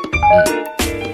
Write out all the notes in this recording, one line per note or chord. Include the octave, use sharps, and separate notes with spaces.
G#5
D#5
F#6